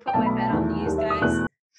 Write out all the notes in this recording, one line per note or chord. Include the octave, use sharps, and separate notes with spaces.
G5
B1 B2 A3 A5
B5
A5
E2 D#3 A3
D#2 D#3 G3
E5
D#6
E2 B2 A3 F#6